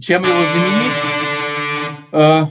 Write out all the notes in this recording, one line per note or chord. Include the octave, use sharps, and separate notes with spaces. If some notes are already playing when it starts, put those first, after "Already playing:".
D3 D4